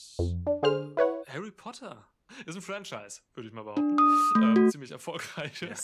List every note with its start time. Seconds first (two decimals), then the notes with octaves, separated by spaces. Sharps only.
0.19 F2
0.47 D4
0.63 D3 G#4 C5 F6
0.97 E4 B4 C#5 F#5
3.77 D4
3.98 D#6
4.35 A3
4.56 F#4